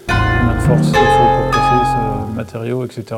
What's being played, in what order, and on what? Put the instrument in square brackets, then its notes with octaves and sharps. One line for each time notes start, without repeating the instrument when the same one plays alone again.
[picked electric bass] E1 A1 [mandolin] F4 F#5 C6
[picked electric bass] D#3 F#3 A#3
[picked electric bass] F1 [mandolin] G#4 A4 C5
[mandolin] G#5 D#6